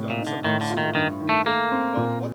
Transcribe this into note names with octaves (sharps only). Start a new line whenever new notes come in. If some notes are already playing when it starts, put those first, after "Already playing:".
Already playing: A2 C3
A#2
D#4
D3
A2 D#3
D3
F4
D#3
G2 D#3
D#3
A3
A3 A#3
C4
A#2